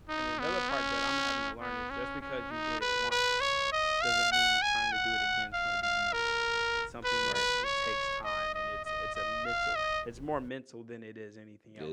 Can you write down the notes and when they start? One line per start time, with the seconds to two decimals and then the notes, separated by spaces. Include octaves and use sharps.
0.09 D#4
0.39 B3
0.69 C#4
1.60 B3
1.90 C#4
2.21 C#4
2.51 D#4
2.81 B4
3.11 B4
3.41 C#5
3.72 D#5
4.02 F5
4.32 F#5
4.62 G#5
4.92 F#5
5.53 F5
5.83 F5
6.13 A#4
7.04 B4
7.34 B4
7.64 C#5
8.24 D#5
8.54 D#5
8.85 D#5
9.15 D#5
9.45 F5
9.76 D#5